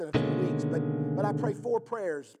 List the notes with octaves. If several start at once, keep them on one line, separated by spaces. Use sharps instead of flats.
B2 D3 D#3 G#3 A#3 C#4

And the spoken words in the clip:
in a few weeks, but, but I pray four prayers